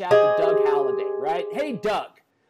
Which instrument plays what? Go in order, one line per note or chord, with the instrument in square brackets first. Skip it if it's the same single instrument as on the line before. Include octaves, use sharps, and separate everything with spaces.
[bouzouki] G4 G#4 C5 D#5